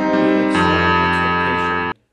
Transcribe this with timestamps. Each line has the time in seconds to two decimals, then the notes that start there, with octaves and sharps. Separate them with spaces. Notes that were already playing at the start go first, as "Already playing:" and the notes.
Already playing: G3 C4 D#4
0.13 G3
0.54 F2